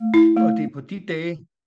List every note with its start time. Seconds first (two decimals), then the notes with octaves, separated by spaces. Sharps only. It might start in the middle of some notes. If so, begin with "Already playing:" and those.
Already playing: A3
0.14 E4
0.36 A3